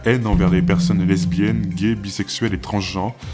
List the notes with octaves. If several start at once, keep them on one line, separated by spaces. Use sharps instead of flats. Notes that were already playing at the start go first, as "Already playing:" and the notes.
D#3 F3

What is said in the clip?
haine envers les personnes lesbiennes, gays, bisexuelles et transgenres,